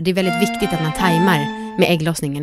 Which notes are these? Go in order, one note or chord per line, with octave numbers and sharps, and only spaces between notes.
A#3 F5
C4 G5
A3 A5